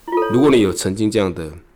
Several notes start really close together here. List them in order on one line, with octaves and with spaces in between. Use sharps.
E4 F4 A4 C#5